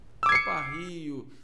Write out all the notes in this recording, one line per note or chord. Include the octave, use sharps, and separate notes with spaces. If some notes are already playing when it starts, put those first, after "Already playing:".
D6 E6 G#6 C7 C#7